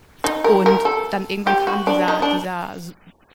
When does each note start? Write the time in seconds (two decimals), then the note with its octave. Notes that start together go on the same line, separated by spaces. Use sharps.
0.24 D#4
0.44 A#4
0.66 A#4
0.85 A4
1.47 G4
1.67 F#4
1.87 D4
2.08 D#4
2.22 D4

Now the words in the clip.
Und dann irgendwann kam dieser, dieser